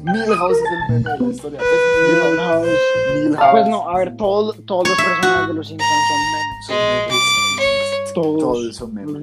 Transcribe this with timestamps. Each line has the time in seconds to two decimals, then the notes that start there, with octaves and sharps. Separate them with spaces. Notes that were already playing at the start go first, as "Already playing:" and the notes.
0.07 G5
0.29 D#6
0.49 A#4
0.65 A5
0.89 A#2
1.06 F#5
1.20 B3
1.61 B4
2.66 C5
3.38 F5 A5
4.85 C#5
4.98 E5
5.23 F#4
5.79 A#5
6.69 G#3
7.11 D6
7.59 C#5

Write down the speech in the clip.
Milhouse es el meme de la historia. Pues, Milhouse. Milhouse. Pues no, a ver, todo- todos los personajes de los Simpsons son memes. Son memes. todos, Todos son memes.